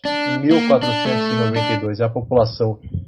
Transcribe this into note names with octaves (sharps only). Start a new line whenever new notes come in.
D4
A#3
D4
A3
D4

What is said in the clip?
1492, é a população